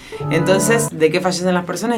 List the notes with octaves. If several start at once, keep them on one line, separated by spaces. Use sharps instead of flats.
A4
D3 G#4
B4
A3 B4
C5